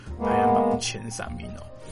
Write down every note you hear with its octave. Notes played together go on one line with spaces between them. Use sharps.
G#3 A#3 B3